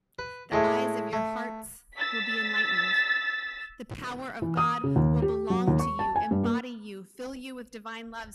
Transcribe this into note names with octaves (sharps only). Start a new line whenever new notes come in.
B4
A2 G#3 A3
A3
E6 A6 B6
E3
D#6
C#3
D#2
G4
F#3
D#2
C#6
A5
G#5
G2
A#3